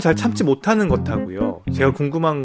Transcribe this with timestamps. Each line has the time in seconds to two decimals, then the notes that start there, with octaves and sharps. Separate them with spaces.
0.12 G#2
0.90 F2 D#3 G3
0.93 C3
1.08 D4
1.15 G#3 C4
1.41 B3 D4
1.67 F2 C3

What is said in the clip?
잘 참지 못하는 것하고요. 제가 궁금한